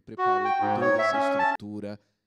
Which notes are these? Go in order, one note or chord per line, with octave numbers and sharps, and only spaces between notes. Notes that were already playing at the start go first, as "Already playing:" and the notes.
F#4
G5
G#2
C#5
E5
C#4
A5